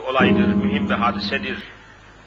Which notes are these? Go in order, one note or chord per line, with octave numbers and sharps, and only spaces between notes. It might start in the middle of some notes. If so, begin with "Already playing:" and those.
E2 G2 A#2 D#3 G3 G#3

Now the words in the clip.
olaydır, mühim bir hadisedir.